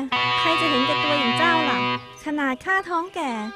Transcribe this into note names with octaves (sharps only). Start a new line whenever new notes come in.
B2 B3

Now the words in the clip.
ใครจะเห็นแก่ตัวอย่างเจ้าล่ะขนาดข้าท้องแก่